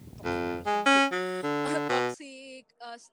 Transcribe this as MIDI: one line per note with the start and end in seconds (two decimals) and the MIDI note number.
0.24 0.59 41
0.66 0.81 56
0.86 1.05 61
1.12 1.38 54
1.43 1.86 50
1.89 2.09 47